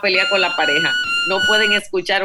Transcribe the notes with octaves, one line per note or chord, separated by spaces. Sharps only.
F6
F#6
F6
F#6